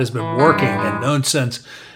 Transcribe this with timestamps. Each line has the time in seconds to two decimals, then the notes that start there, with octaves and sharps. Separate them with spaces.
0.19 E3
0.39 G#3
0.46 G2
0.58 G3
0.72 E3
0.79 G#3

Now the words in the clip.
has been working and known since